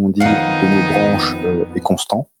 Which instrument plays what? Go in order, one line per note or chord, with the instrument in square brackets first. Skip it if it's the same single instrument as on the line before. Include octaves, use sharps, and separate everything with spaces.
[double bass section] F2 B3 [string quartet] D#3 D#4 [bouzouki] F5 F#5